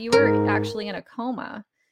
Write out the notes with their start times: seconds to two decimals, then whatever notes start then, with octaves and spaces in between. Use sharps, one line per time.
0.12 G#2 A#4